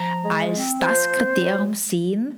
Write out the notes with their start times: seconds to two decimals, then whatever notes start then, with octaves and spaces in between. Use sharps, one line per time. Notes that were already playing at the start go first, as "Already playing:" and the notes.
Already playing: F3 A#5
0.24 G#3
0.53 C4
0.81 F3 C5
1.10 C4
1.40 F#3